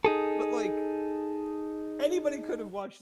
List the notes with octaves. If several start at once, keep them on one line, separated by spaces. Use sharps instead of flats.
D#4 G#4 A4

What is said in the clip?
But like anybody could have watched